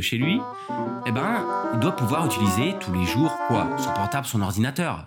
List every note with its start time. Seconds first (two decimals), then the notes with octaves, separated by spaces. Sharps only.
0.21 A2 G3
0.37 B3
0.52 G4
0.68 B2 D4
0.77 A#2
0.84 B2 G3
1.00 B3
1.16 C#3 G3
1.33 B3
1.40 F3
1.48 G3
1.63 E3 D#4
1.80 G3
1.95 B3
2.11 D#3 F#3
2.23 E3
2.27 B3
2.36 F3
2.43 F#3 F#4
2.59 G3 D#4
2.75 F#3
2.91 B3
3.07 E3 D4
3.23 F4
3.39 D4
3.54 D#3 A#4
3.62 C3
3.67 C#3
3.70 D4
3.78 C3
3.86 F4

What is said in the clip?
chez lui, eh ben, il doit pouvoir utiliser tous les jours quoi? Son portable, son ordinateur.